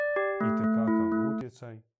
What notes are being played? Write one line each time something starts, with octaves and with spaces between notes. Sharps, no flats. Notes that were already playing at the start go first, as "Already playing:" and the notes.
Already playing: D5
G4
A3
A3
E4
A3